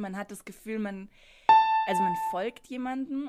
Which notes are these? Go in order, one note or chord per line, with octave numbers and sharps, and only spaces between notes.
A5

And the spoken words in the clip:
Man hat das Gefühl, man also man folgt jemandem